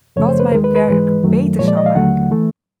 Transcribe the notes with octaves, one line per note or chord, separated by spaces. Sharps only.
F#2 C#3 F3 A3 C#5
C5
B4
D#2 D#3 G#3 A#4
B4
B4
G#2 E3 G#3
F#2 D#3 F#3 A3
A#2 F3 G#3 C#5
D5
D#5
F5
D#2 D3 F#3 A3 F#5
E3 A3